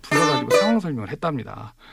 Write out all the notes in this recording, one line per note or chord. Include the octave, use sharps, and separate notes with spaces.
D4 A4
B4 D5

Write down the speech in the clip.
불러가지고 상황 설명을 했답니다.